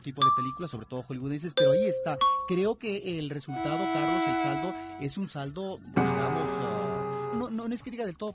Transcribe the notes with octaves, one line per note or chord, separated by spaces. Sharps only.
D6
C5
C#6
E4 F#5
F#1 C3 G#4 F#5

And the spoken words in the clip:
tipo de películas, sobre todo hollywoodenses, pero ahí está. Creo que el resultado, Carlos, el saldo es un saldo, digamos, uh, no, no, es que diga del todo